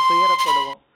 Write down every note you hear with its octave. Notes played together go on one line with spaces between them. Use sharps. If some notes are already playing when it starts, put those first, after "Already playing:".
Already playing: C6
C6
B5